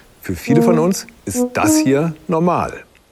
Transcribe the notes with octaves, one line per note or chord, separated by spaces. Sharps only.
A#3
B3
D#4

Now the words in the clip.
für viele von uns ist das hier normal.